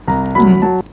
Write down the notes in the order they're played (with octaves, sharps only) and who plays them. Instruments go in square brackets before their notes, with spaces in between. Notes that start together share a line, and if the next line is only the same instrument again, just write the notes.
[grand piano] C2 A#5
F#3 B5
F#3 A5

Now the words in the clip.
嗯，